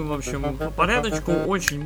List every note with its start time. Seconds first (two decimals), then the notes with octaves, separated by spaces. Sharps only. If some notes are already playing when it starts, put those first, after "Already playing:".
0.10 D3
0.26 B2
0.43 D3
0.60 D#3
0.78 D#3
0.95 D3
1.12 D#3
1.29 D#3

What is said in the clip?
в общем, по порядочку очень